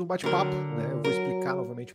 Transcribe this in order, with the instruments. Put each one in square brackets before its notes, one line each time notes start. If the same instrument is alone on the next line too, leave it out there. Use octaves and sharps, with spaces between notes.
[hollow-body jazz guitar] D3 A#4 [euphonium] F#3
[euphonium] A#2
[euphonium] F#3 [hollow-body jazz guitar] A#4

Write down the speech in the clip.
um bate-papo, né? Eu vou explicar novamente